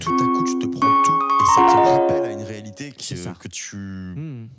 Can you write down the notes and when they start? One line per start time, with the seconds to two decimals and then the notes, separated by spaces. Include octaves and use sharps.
0.06 C4 F4 G#4 C#6
0.82 C#4 G#4 C#6
1.21 D#6
1.30 C#6
1.39 C6
1.48 A#5
1.57 C#4 F4 G#4 F#5
1.68 F5
1.77 D#5
1.86 C#5